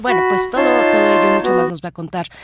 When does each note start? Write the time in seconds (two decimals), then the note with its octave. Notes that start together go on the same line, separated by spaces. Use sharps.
0.08 F#4 B5
0.56 D#4 F4 C#5 A5 C6
1.44 B3 F#4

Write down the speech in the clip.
Bueno, pues todo, todo ello y mucho más nos va a contar